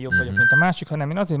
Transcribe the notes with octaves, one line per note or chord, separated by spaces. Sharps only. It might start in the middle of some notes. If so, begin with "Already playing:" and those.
G6
G6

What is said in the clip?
jobb vagyok, Mhm. mint a másik, hanem én azért